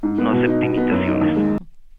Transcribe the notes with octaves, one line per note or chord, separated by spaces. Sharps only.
G#2
B3
B2
D#4
B2
B3
F#2
D#4
D#2
G#3